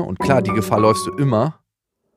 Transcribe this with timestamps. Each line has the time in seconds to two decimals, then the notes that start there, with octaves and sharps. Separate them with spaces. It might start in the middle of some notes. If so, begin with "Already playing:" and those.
0.20 G2 F#3 B5
0.49 D6
0.78 C#6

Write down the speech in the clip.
Und klar, die Gefahr läufst du immer,